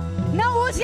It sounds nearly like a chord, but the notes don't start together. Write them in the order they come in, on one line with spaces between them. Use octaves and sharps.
F#3 B2 F3